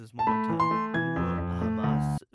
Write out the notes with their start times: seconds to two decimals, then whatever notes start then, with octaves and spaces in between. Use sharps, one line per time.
0.19 A5
0.27 A3 B5
0.49 E3
0.60 C6
0.71 A3
0.94 E3 G#6
1.16 F2
1.38 F2
1.61 A3
1.84 D2